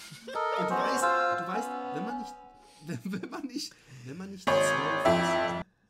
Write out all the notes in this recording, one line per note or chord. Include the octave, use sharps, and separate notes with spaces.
A4 A#4 D#5
B3 C#4 F#4 C5
F4 C5 F5 E6
B3 C#4
G#1 C#5
F2 E5